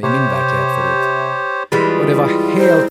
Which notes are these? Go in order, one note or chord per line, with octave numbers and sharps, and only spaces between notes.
C3 G4 C5 C#5
E3 G3 G#3 F4
D#4 C5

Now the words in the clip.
i min verklighet förut. Och det var helt